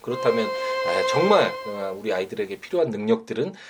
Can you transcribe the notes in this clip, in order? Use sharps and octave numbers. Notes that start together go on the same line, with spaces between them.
C5 C6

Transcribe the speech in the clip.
그렇다면 아, 정말 어, 우리 아이들에게 필요한 능력들은